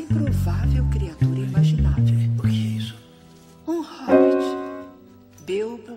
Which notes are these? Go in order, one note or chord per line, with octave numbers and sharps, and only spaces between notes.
A2
F#1
C#2
C3
D#3
C#2
A#2
A2
C4 C#4 F#4 C5 D#5